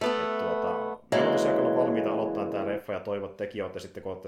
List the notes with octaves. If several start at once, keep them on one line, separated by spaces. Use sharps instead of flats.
A3 B3 A4
C#3 E3 F#3 G#3 A#3